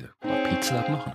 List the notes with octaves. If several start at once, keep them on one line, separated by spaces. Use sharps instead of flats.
C4 D#4 G#4 C#5
G#4 F5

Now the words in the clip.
ich, kann man Pilzsalat machen?